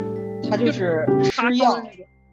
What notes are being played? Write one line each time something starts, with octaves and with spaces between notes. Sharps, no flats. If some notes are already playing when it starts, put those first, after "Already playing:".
Already playing: A2 G3 D4 A4
B2 A3 D4
C#3 G3 B3 G4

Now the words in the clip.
他就是吃药，那个、